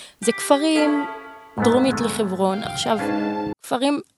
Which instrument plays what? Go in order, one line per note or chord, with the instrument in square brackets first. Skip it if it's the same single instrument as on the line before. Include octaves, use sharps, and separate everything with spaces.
[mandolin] G4
[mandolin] C#4 E4 [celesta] A4 A5
[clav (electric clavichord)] G#2 A3 B3
G#3 A3
[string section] F5 G5
[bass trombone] G#2 [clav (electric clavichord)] C#4 D4 B4 [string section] A5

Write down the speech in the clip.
זה כפרים דרומית לחברון. עכשיו, כפרים